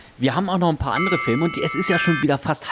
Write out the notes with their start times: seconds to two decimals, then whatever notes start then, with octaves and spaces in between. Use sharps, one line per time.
0.96 D6 E6 C7 C#7
1.89 G6 A6 D#7 G7